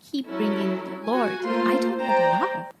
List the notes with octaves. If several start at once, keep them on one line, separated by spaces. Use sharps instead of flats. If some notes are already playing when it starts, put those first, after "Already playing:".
F#3 C#4 E4 A4
F#4 G#5
A3 A#3 F4 A4 C5 C6
C5 D5 G5 A#5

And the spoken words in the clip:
Keep bringing to the Lord. I don't have love.